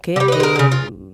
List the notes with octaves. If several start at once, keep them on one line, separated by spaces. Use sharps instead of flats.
D3 G3
B4 D#5
G#3 A#4
C#3 G#3
F4